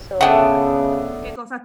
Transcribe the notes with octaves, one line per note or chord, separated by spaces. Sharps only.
C#3 A3 B3 D4 F#5 G5